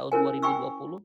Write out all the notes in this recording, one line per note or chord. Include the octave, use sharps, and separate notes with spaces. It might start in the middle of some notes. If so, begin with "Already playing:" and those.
C#4 E4 A#4 G#5
G5 G#5 B5 C#6 E6